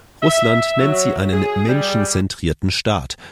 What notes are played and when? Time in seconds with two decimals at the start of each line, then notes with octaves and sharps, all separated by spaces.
0.23 E5
0.80 F#3
1.32 G#4
1.68 G3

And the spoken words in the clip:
Russland nennt sie einen menschenzentrierten Staat.